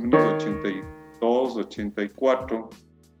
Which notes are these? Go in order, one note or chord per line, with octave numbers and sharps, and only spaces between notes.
D#3 C#5